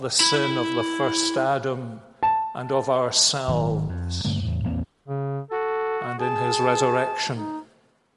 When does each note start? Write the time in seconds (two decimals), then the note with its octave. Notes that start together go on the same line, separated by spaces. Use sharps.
0.20 E4 B5
2.23 A5
3.48 G#1 D#3 F#3
3.89 F2
4.25 G2 D3 A3 A#3
4.42 E2 A2
4.64 A#1 E2 A#3 C4
5.08 C#3
5.51 F#4 A4
6.20 G#4 A5
7.34 D#4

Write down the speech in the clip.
the sin of the first Adam and of ourselves. And in his resurrection,